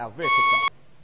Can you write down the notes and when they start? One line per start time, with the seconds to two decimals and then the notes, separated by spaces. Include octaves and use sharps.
0.25 C#6